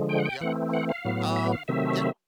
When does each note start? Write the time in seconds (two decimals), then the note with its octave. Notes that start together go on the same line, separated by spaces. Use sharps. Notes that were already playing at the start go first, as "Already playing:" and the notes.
Already playing: D3 F3 G#3
0.09 G5
0.19 F#5
0.25 G5
0.41 E3 A3 C4 F#5
0.74 F#5
0.89 F5
1.05 A2 F#3 B3
1.36 E5
1.52 F5
1.68 C3 D#3 F#3 A3 C4 E5